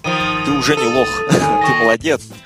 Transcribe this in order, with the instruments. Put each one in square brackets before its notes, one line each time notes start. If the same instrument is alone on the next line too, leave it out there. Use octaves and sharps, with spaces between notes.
[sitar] D#3 F3 [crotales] D#6 D#7
[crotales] D#6
[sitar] A4
[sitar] D#2 [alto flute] G#5
[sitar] D#3 D#5 [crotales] C#6 A#6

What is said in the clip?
ты уже не лох, ты молодец,